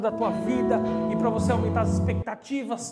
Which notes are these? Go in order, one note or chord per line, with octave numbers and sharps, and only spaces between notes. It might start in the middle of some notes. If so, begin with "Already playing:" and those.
A2 E4
F#3 E4
A3
F#4
A2 E4
A2 E4
E3
A3
A2
F#2
E3
A3
F#2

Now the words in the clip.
da tua vida e para você aumentar as expectativas